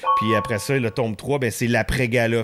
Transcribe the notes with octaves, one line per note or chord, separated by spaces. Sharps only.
C5 A5 A#5 C#6